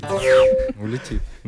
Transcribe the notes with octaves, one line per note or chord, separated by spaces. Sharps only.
D3
G3
C3